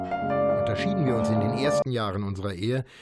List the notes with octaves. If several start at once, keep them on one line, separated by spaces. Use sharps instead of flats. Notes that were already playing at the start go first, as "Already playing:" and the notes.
Already playing: F#2 F5
F5
C#3 G#3
D5
F#2 F5
C#3 G#3
D2 D5
C#3 G#3 F5
D5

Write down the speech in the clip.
Unterschieden wir uns in den ersten Jahren unserer Ehe,